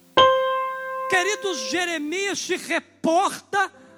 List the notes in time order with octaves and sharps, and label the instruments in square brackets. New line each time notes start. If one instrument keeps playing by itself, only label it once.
[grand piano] C5 G7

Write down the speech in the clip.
Queridos, Jeremias se reporta